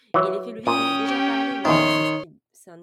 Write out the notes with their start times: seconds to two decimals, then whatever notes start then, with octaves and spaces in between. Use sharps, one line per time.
0.14 E3 F#3
0.67 A#2 C#4 G5 D#6
1.07 G4
1.65 A#1 E2 D#3 C#5 C6